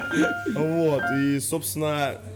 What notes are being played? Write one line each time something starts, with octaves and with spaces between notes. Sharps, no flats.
F6
G6
F5 F6
G6
F5 F6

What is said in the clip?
Вот, и, собственно,